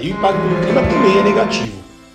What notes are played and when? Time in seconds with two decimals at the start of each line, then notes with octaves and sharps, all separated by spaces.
0.11 G#3
0.21 G3
0.31 E3 F#3
0.50 F3 G3
0.70 G3 A3
0.90 G#3 A#3